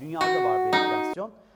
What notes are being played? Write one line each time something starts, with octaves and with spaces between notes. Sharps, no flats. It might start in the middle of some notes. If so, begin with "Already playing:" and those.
F#4
D#4